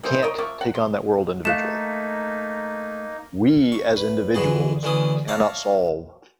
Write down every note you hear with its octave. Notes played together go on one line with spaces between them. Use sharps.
E3 A#3 D#4 C5
A#4 C#5 D#5
F3 A#3 E5 C#6
F#5
C6
A3 A#3 D#4 F5 F#6 E7
C#6
B4
D3 E3 F#4 G#4 B4
D2 D3 E3 C#4 D#6
C#5 D5 E5 F5 A5 A#5